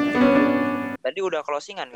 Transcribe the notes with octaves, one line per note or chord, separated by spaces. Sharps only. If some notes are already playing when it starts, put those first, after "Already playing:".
Already playing: D4
B3
C#4
D4